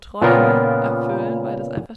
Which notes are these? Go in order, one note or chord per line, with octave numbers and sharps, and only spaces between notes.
A#2 C#3 B3 F4 A#4 G5